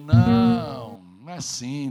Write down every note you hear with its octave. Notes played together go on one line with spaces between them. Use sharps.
A#2
F3
A#3